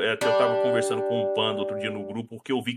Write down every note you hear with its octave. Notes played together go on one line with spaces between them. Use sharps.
G3 D4